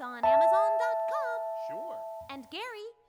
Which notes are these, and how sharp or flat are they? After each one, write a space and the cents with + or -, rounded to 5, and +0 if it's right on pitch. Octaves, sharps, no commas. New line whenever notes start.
E5 +0 A5 +0